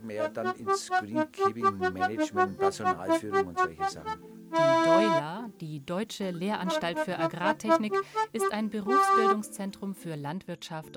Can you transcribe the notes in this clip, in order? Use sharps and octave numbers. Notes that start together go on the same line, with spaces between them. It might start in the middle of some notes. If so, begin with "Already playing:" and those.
D#4
F#4
G4
F#4
D#4
G4
G4
F#4
F#4
D#4
F#4
G4
F#4
E4
G4
F#4
G4
A4
E4
E4
D#4
D#4
E4
D#4
E4
G4
A4
G4
G4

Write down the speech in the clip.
mehr dann ins Greenkeeping Management, Personalführung und solche Sachen. Die Deuler, die Deutsche Lehranstalt für Agrartechnik, ist ein Berufsbildungszentrum für Landwirtschaft